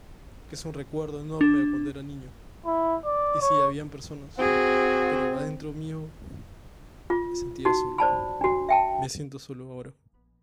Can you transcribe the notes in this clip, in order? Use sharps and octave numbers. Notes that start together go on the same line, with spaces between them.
D4
E4
D5
C#5
C4 F#4 G#4
F4
D#4 F#4
C5 D5 A5 B5
D4 F#4
E5 G5 A5